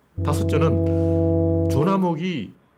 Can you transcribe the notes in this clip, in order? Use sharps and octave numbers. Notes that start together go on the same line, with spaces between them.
F#2 E3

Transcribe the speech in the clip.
다섯째는 조남욱이